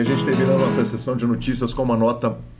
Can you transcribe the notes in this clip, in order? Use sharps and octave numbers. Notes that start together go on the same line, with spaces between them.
E3 G#3
F#3 A3
E3 G#3